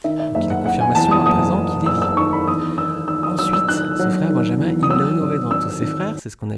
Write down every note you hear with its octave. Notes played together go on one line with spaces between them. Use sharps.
D#3 E5
E5
F#1 E5
F#5
F#1 F#5
G#5
E2 A5
D#6
F#1 D#6
F#1
F#1 E6
E6
D#3 C#6
B5
E2 D#6
D#3 E6
D#3 E6
D#6
F#3 E6
E6
D#3 F#6
F#3
D#3
E2
D#6
F#3 E6
G#1
G#1 E6
G#1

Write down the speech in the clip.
Donc il a confirmation à présent qu'il est vivant. Ensuite, ce frère Benjamin, il l'a honoré dans tous ses frères, c'est ce qu'on a